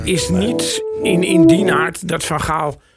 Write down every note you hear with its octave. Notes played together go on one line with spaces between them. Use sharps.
B4
A2 E3 B3 D4 B4
A4
A2 E3 A3 D4
E4
B2 F#3 A3 D4 F#4